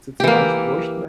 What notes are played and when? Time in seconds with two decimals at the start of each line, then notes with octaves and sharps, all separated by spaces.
0.20 G4
0.24 E3
0.27 A#3